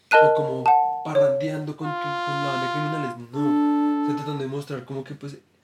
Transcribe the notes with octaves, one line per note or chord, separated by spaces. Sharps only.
A#4 D#5 A5 F#6 D#7
F#5 A5
C#5
F4
D4 A4